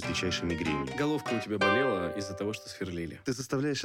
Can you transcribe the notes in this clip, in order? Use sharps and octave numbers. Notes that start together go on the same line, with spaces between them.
B2 D3 G3
A#4
G#3 C4
A#4 F#5
G3 D#4 F#4
G4 C5 D5